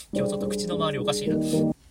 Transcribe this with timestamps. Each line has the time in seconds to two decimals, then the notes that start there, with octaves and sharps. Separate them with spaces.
0.13 G3 D4 G#4 C5
0.41 G3 D4 G#4 C5
0.68 G3 D4 G#4
0.97 G3 D4 G#4
1.26 D#3 G3 A#3 D#4 A#4
1.53 D#3 G3 A#3 D#4 A#4